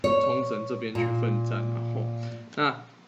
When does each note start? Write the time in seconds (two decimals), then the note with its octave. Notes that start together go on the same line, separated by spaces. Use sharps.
0.04 C#5
0.95 A#2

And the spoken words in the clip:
冲绳这边去奋战，然后那